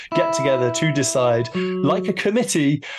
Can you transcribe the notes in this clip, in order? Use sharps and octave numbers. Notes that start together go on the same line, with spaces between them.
E4
F#3